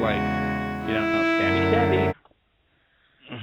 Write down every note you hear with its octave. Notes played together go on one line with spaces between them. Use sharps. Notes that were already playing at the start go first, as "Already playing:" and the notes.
Already playing: E2 C#3 G#3 F#4
E4
F#2 D3 A3